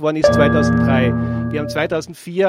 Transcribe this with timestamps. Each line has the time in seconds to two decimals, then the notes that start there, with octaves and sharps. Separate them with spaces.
0.24 E2 A#2 D5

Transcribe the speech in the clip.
worden ist 2003. Wir haben 2004